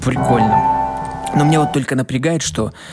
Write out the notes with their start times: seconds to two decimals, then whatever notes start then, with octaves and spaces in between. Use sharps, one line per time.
0.16 C2 C3 G3 F#5
0.29 G5
0.41 A5
0.52 A5
1.24 G5
1.36 F#5
1.49 F#5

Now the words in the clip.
Прикольно. Но мне вот только напрягает, что